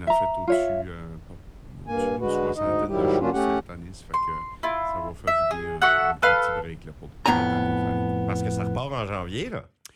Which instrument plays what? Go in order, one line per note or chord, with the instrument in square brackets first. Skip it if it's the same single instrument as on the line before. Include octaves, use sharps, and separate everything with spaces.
[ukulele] E5 A#5
F4 C#5 E5
[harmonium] G2 A#3 G#5
D3 G#3 F#4 B4
D2 G#2 D#4 D#5
G#2 D#3 F#3 G3 E4 G4
D3 F#3 A#3 C#4 D4 F4
A3 C#4 G4 F#5
[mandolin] C6
E4 F4
E5
G#4
F#4 A4 E5 F#5
A4 B4 F5 F6
[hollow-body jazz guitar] F2 A2 B3 G#5 A#5